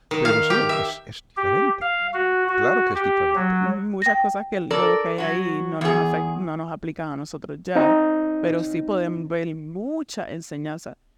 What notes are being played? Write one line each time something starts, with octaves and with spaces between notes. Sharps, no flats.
D#3
F5
G4
E5
G4
F5
F#4
F#4
G4
F#3
G5 A#6
A4 A#4 D5
F#3 F#4
E2 G#4
C4 D#4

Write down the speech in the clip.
pero sí, es, es diferente. Claro que es diferente. Muchas cosas que de lo que hay ahí no nos, no nos aplican a nosotros ya, pero sí podemos ver mucha enseñanza,